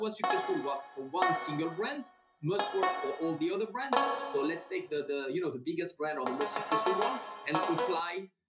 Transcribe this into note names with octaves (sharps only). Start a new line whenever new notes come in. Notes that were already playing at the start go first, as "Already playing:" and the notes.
F#4
G#4
F#4
G#4
F#4
B3
C#4
G#3
G#3
G#3
A3
A3
G#3
F#3
G#3
B3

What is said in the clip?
was successful for one single brand must work for all the other brands. So let's take the, the you know, the biggest brand or the most successful one and apply